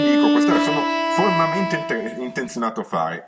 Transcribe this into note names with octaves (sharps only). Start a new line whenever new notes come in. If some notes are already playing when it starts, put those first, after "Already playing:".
Already playing: D4
E4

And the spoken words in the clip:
dico, questa sono formamente inter- intenzionato a fare.